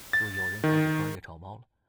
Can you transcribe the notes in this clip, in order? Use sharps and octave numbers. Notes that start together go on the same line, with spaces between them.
A6
D#3